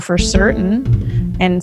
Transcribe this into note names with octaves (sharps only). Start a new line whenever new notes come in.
A3
A3
A#2
G2
A2
A#2
F3
F3